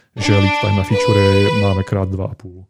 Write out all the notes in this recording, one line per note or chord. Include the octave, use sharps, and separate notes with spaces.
D4
B4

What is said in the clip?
že lead time na featurey máme krát dva a půl.